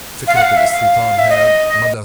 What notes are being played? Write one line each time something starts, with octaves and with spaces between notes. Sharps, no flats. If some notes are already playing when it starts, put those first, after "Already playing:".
F5
F#5
F5
E5
F5
E5
D#5